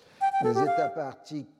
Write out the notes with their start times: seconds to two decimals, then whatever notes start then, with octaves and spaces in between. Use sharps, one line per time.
0.21 G5
0.32 G5
0.44 A4
0.55 G4
0.66 F5